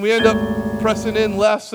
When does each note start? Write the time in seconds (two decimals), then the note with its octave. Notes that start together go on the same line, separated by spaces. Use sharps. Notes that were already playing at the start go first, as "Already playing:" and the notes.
0.18 D#1 G#1 A3 G#6 A6 G7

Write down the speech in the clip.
we end up pressing in less.